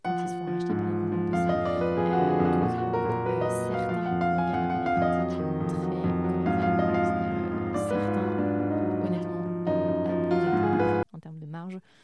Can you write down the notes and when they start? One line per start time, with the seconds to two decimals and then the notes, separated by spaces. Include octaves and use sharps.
0.05 F3 F#5
0.26 F3
0.47 F3
0.70 G#2
0.90 F3
1.12 F3
1.33 F2 F5
1.49 D#5
1.54 F2
1.65 D5
1.76 F3
1.81 B4
1.97 F2 G#4
2.13 F#4
2.19 D3
2.29 G#4
2.40 F2
2.45 F#4
2.62 A#2 F#4
2.78 F#3 F#4
2.93 A#4
3.04 A#2
3.09 A#4
3.25 F#3 B4
3.41 D#5
3.47 F#3
3.68 F#3
3.74 F5
3.89 F3 F5
4.05 F#5
4.11 F2
4.21 F5
4.33 F3
4.38 G#5
4.53 F2 F#5
4.70 F2 F#5
4.86 F5
4.97 F2
5.02 D#5
5.18 F#3
5.39 D#3
5.60 F2
5.82 F#3
6.04 F2
6.24 F#3
6.46 G#2 F5
6.62 F5
6.67 F3
6.79 D#5
6.89 F3
6.94 F5
7.10 F3
7.32 F3
7.53 G#2
7.74 G#2 D5
7.91 G#2 B4
8.07 F4
8.17 F#3
8.23 F4
8.38 G#2 D4
8.60 G#2
8.71 D#4
8.82 F#3
9.03 F3
9.25 F3
9.46 F3
9.67 F#2 D#4
9.88 F#2
10.09 F3
10.31 F#3 F4
10.47 F#4
10.53 G#2
10.63 G#4
10.73 G#2
10.80 B4